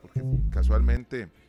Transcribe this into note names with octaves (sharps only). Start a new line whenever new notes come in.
C3
G#1
B1